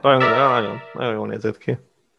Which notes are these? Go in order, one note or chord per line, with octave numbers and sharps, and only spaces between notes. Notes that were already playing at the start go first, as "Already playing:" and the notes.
A#4 D5 E5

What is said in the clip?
Nagyon, nagyon, nagyon jól nézett ki.